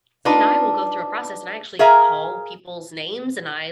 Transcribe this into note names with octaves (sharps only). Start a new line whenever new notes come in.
D4 D#4 F4 B4
G#4 A#4 E5 F5 G#5 A#5